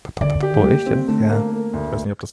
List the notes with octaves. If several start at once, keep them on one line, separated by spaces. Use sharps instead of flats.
D3 D5
G4
A#3 G4
C4
D3 A3
A#3
A#3
D2